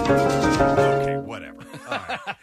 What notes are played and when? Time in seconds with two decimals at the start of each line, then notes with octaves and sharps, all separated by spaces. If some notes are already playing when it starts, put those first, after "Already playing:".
Already playing: A#3
0.09 C#3
0.26 C4
0.43 D#4
0.59 C#3
0.77 C#3